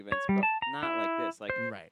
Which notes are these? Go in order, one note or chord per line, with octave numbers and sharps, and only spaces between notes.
C#5
G3
A5
A#5
E4
C5